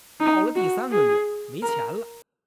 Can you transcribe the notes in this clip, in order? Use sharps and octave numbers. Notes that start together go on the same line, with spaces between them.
D#4
F#4
G#4
A#4